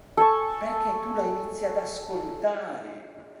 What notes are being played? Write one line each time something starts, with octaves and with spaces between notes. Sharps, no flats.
A4 G#5 A5 C#6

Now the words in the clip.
perché tu la inizi ad ascoltare,